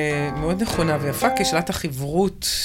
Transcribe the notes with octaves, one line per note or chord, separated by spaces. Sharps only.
F2
F#2 A2 D#3
C4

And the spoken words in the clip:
מאוד נכונה ויפה, כי שאלת החברות